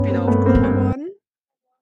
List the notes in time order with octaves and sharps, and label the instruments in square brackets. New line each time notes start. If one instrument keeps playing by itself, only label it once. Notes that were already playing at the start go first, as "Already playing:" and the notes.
Already playing: [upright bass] G2 [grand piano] B3 C#4
[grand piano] A#3 C4
A3 B3
A#3 C4
[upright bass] G#2
G2